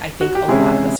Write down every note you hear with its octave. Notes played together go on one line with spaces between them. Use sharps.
F#4
G4
C3 E3 G#3 C#4 E4 G#4